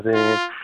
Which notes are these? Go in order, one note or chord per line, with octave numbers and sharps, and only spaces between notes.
F4